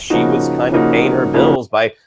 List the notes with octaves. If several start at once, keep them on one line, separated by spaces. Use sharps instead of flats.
C#3 F3 A#3 D#4 F#4
C#3 F3 A#3 D#4 F#4
C#3 F3 A#3 D#4 F#4